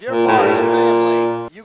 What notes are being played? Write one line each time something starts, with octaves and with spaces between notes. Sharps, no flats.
A#2
A2
G2
A2
A#2